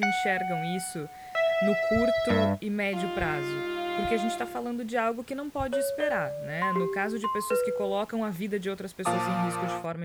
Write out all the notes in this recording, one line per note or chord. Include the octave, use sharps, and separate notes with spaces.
F#5
E5
G2
G3 D#4 F4
C#5
D5
C6
G4
C6
B4
A#2 F3 F5 A5 D6 D#6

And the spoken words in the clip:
enxergam isso no curto e médio prazo? Porque a gente está falando de algo que não pode esperar, né? No caso de pessoas que colocam a vida de outras pessoas em risco de forma